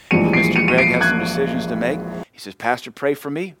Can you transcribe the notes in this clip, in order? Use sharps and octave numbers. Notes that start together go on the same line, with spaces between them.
A#1 G#2 E3 G3 C#7 D#7
C7 D7
C#7 D#7
D#7
C7 D7
F#6 G#6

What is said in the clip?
If Mr. Greg has some decisions to make, he says, Pastor, pray for me.